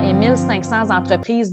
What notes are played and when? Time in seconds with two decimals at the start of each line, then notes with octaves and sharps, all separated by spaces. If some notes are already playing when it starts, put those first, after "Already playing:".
Already playing: G2 D3 F3 C4
0.64 G2 F3 C4